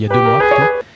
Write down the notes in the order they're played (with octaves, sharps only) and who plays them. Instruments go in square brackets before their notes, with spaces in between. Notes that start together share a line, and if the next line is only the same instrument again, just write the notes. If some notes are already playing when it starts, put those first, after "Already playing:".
[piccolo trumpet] G4 [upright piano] B4
[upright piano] A#4
[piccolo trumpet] G#4 [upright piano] B4
[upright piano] C#5
B4